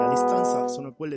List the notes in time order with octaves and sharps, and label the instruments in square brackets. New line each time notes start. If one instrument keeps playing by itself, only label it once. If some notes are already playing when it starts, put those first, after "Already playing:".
Already playing: [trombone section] B2 G#3 B3